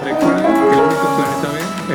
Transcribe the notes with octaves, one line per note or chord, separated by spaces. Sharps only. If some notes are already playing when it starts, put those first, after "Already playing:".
Already playing: B3
D#4
C#4
D#4
C#4 E4
G#4
A#4
C#4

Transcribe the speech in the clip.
recuerden que el único Planeta B